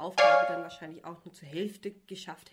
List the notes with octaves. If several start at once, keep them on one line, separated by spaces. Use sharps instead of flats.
C#5 D5 F5 G#5